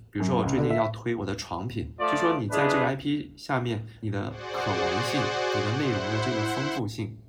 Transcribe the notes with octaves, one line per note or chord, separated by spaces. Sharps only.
F#2
C#2
D3
E5
F3 A3 F4 D5
G#3 D4 E4 G#4 B4
F#4 G#4 C5 D5 F#5
E4 C5 F#5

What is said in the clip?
比如说，我最近要推我的床品，就说你在这个 IP 下面，你的可玩性、你的内容的这个丰富性。